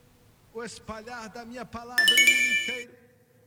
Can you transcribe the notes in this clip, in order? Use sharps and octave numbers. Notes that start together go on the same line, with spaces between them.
A6
F#7
C#7
D7